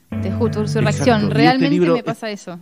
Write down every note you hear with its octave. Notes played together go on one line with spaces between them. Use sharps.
G2 A3
D3
G2
D3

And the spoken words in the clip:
Te ju- su Exacto. reacción. Este Realmente libro me pasa eso.